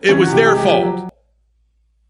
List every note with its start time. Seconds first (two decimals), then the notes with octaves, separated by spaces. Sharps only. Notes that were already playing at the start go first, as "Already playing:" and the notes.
0.09 E3 C#4
0.21 F#4
0.27 C3
0.33 G4
0.45 G#3 G4
0.57 G4
0.63 F3
0.69 G4
0.82 F#3